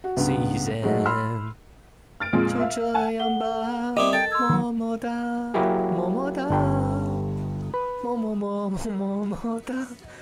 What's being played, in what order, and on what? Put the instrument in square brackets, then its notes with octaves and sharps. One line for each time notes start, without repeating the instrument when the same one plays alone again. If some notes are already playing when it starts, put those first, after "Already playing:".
[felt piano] F#4
C#2 G2 B3 B4
G#2 F#3 G#3 A3
B5 C6 E6 F6
[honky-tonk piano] F6 A6 D7
F2 A#2 G#3
E5 F5
F#5 G#5 A5
[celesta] A4 F#5 G7
[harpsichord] G3 C4 E4 [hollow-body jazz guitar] A#4 D#5 [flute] D6 [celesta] D#6
[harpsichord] A4 [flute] G5 [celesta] A6
[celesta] C6 G#6 [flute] E6
[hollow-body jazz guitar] D#3 F#3
[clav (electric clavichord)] F#3 A#3 E4 G4 G#4
G1 G2 G5
B4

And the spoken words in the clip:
season。就这样吧，么么哒，么么哒。么么么么么么哒，